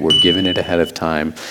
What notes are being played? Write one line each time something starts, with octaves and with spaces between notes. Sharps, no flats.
F#7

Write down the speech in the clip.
We're given it ahead of time.